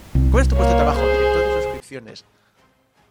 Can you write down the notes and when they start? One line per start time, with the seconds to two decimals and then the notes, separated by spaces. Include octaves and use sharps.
0.15 C2
0.54 A#3 C#5
0.97 G#4 C5